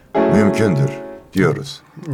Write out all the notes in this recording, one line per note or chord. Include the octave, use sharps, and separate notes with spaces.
F#3 A3 C#4 E4 G#4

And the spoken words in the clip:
mümkündür diyoruz.